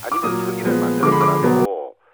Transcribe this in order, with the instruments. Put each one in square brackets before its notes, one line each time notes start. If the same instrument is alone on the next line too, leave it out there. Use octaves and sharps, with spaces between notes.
[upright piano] D6
A#2 F#3 A#3 D#6
A#2 F3 G#3 B3
D3 F3 G#3 D6
B5
D6
B2 F#3 B3